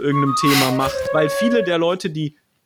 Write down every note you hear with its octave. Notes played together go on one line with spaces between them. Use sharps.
C#6
D#6
C#6
F#5
D#5
C#5
C5
C#5